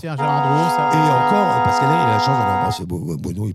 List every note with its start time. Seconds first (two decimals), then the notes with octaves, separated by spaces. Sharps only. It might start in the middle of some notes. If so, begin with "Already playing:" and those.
0.18 B3 G#4 F5 A#5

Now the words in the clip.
faire Gérard Drouot. ça- Et faire- encore, euh, Pascal il a la chance d'aller embrasser Bo- Bono, il